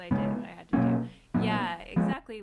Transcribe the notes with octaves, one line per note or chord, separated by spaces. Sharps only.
C#3 G#3 B3
B2 F#3 A#3 C#4
A#2 F#3 B3
F3 G#3 B3